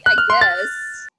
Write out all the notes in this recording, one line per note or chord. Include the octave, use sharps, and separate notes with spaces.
F#6
F6
C6
A6